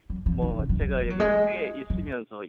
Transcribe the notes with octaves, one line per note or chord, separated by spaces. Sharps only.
F#3
F3
D#3
C#3
F#3
F#3
G#3
F#3
G#3
F#3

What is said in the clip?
뭐 제가 여기 학교에 있으면서